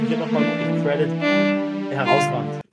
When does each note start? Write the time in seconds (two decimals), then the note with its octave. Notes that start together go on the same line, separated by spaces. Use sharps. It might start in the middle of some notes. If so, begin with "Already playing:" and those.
Already playing: A3 A#3
0.35 E3 D4
1.21 G3 D4
2.06 D3 F4